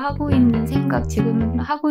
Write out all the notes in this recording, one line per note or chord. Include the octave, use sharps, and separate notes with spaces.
F#1
F#2 D#3 A3
D#2
C#3 F#3 C#4
D#2
C#3 F#3 C#4
E2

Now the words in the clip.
하고 있는 생각, 지금 하고